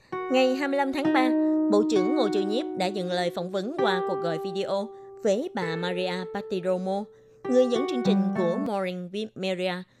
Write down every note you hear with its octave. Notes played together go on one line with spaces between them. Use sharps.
F#4
D#4
F#4
G4
A4
G4
F#4
G3
A3